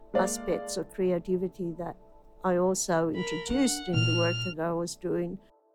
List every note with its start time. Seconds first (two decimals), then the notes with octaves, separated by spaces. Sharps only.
0.14 G#3 A#3 D5 F5
3.15 A#4 B5
3.49 D4 F#5
3.94 A#2 F6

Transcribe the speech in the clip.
aspects of creativity that I also introduced in the work that I was doing,